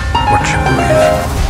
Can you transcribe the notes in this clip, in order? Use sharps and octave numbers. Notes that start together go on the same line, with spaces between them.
C3 A#5
G#5
D#3 G#3
G5
C3 G5
F5
D#3 G#3 C4 D#5
F5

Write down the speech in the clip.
what you believe,